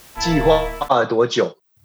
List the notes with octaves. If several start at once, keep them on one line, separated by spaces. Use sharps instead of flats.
D1 A#3 E4 A5